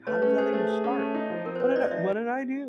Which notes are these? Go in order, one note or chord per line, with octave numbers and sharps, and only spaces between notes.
A3 B4 C#5
C#4 B4 C#5
G#4 C5
A3 C5
G#4
C#4
A3
D#4
F3
C4 A#4
C5
C4 B4 C#5
D#5
D#4 C5 D5
F3 D5 E5